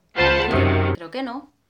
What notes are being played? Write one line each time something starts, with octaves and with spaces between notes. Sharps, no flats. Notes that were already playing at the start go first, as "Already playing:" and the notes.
C#2 F4 C5 F#5 A5 B5
F#2 C3 D#3